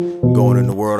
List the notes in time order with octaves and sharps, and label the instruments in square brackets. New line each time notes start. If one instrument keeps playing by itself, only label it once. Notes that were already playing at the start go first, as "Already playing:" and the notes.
Already playing: [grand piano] F3
B2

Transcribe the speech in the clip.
going in the world.